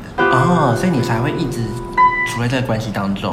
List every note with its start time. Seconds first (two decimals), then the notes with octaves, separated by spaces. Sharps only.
0.18 B3 F4 G4 C5 F#5
1.97 B5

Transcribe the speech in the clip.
哦，所以你才会一直处在这个关系当中。